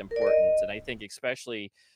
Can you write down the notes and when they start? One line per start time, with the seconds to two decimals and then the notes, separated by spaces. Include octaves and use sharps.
0.11 A#4
0.16 D5
0.21 A#4
0.27 D#5